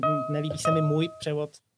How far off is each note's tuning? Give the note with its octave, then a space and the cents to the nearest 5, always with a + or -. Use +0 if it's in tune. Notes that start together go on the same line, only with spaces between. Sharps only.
D#5 +30
D#5 +30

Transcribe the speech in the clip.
nelíbí se mi můj převod